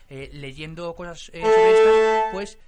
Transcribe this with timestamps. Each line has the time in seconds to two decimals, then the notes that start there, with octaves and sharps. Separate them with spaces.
1.42 A3 A5